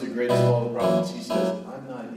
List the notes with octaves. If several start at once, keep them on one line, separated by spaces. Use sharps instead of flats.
B2 G3 B3 E4 B4
F#2 E3 A#3 C#4 E4
F#3 A#3 C#4 E4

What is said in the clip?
the greatest of all the prophets. He says, I'm not